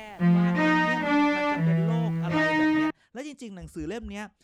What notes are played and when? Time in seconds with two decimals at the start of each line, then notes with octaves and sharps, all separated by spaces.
0.20 F3
0.58 D#4
1.06 D4
1.61 E3
2.32 D#4